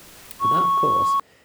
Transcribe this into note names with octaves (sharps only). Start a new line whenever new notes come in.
C#6